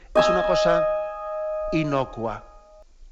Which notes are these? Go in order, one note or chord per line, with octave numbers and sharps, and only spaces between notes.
D#5 G#5 E6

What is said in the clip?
es una cosa inocua.